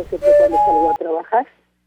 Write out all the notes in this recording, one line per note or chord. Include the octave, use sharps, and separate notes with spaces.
D5
G#5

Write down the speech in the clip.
excepto cuando salgo a trabajar,